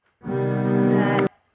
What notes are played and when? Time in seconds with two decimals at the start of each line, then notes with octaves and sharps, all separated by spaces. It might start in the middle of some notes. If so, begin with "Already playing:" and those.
0.24 C3 D#3 G3 B3